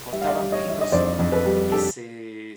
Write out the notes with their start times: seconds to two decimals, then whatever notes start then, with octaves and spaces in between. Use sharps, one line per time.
0.12 G3 E5
0.22 F5
0.29 D5 E5
0.39 G3
0.52 C#5 D#5
0.66 G3 E5
0.81 D#5
0.92 F2 C5 D5
1.19 F2
1.32 A4 B4
1.46 G3
1.72 G4 A4